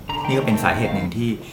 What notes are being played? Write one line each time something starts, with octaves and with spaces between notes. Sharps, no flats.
D3 A#5
D#3 G5
A3
C4
D#4
D#3 F5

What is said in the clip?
นี่ก็เป็นสาเหตุหนึ่งที่